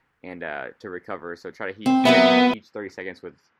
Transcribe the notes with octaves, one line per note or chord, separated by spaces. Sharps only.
C4
F#3 A#3 B3 E5